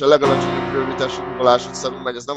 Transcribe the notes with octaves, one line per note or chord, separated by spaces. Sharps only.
C2 G2 C3 F#3 F4 F#4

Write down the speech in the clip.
a legalacsonyabb prioritású googleásod szarul megy, az nem